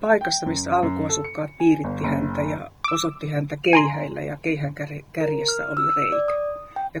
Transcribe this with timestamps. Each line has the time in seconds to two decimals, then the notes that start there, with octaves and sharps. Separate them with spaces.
0.21 G5
0.46 F#2
0.83 F#2
1.09 A4
1.24 C#7
1.60 G#5
1.84 G1
2.04 F#1
2.84 D6 E6
3.73 G#5 A#5 C6
5.21 A#4
5.48 F6
5.77 E6
6.12 D5
6.28 D#6
6.76 G5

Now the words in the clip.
paikassa, missä alkuasukkaat piiritti häntä ja osoitti häntä keihäillä ja keihän kär- kärjessä oli reikä. Ja